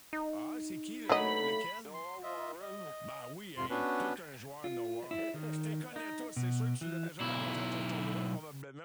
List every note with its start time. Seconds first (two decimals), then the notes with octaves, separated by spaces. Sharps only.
0.13 D#4
1.09 F#3 A3 A#3 D4 D#5 B5
1.94 C6
2.23 F4 D#5 E5
2.61 D#5
3.57 F2 G#2 C3 F4 C6
3.70 B3 C#4 D4 F#4 B4
4.64 F4
5.11 E4
5.34 D#3
5.96 D#4
6.36 B2
6.81 E3
7.21 B1 E4